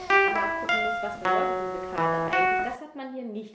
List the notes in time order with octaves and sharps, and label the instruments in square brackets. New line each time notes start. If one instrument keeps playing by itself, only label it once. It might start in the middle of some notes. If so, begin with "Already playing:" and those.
[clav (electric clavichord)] G4
E4
F5
F#3
E3
F#4